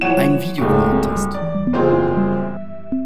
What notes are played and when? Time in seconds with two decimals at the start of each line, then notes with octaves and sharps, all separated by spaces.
0.01 E3 F3 C#5 F#5 E7
0.58 F#1 C#2 G#2 A3 G4 C#6
1.34 D5
1.73 F#1 C4 F4 G4 G#4 C5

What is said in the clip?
ein Video geliked hast.